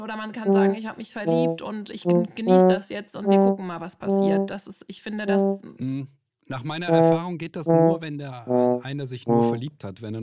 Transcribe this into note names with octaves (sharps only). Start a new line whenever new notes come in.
G3
E3
F3
F#3
G3
G3
G3
E3
E3
B2
A#2